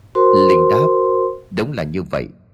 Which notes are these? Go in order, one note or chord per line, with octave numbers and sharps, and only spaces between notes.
F#4 A#4 C5 C6